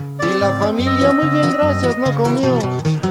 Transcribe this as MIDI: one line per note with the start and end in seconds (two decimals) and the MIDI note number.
0.19 1.85 60
0.19 0.65 74
0.86 2.12 75
0.86 1.86 88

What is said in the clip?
y la familia muy bien gracias no comió.